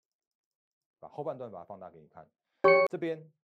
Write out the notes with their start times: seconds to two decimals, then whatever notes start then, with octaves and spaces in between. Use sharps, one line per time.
2.64 G4 C#5 C#6 C#7